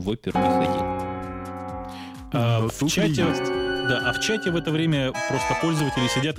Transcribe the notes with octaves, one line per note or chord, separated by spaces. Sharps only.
F#2 C4 F#5 G#5
C3 C#4 F#4 G4 A5 F#6
E4 D#5 G#5
B3 E4 A5
D5
G#5
A#3 C5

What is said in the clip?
в оперу не ходил. А, Но в чате, есть. Да, а в чате в это время просто пользователи сидят